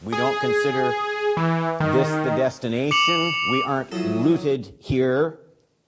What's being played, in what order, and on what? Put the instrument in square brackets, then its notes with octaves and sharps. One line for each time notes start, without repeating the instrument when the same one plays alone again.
[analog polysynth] G#4
E3
D#3
[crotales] D6 C#7 F7 F#7
[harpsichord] F3 A4 [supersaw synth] F#3 D#6 [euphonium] E4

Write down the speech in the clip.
We don't consider this the destination. We aren't rooted here.